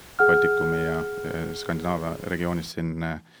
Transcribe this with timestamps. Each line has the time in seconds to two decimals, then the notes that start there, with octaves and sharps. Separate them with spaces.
0.19 G#4 F#5 F6